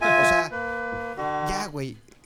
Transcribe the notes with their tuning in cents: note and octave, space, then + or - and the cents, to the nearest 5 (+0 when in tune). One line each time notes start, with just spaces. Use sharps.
F4 +0 E5 -20 G#5 +0
A#3 +0 B4 +25
D3 +35 F#4 +45